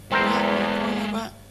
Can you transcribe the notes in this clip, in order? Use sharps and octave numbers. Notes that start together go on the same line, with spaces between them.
E2 G#3 C4 A4 A#4 C5